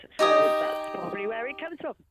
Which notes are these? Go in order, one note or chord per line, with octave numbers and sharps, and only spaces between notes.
D#4 G4 G#5 D#6